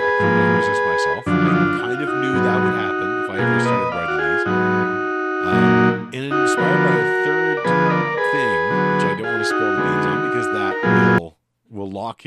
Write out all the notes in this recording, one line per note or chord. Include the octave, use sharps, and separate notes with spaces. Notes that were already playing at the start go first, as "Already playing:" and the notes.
Already playing: G#4 B4
G#2 F3 A#3
F#2 D3 F3 D4
D#4
D4 F4
F#4
F4
D#4 F#4
G#2 F#3 B3
F#4
B2 A#3 F4 G#4
B4 D#5
D5 F5
F#4
F4 G#4
G#2 F#3 B3 D#4 F#4
A#2 F#3 A#3
D#4 F#4
D3 F3 B3 F#4 A#4
D5
D3 F3 B3 G#4 B4
D#5
A#4 D5
G#4 B4
D3 F#3 B3
F4 G#4
G#4
D#4 F#4
D3 G#3 B3
A#4
A#2 F#3 B3 F4 G#4